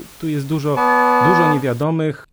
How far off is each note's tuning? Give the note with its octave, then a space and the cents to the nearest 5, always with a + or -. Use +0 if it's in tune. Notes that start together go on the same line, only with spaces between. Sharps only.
B3 +0 D5 -40 A5 -40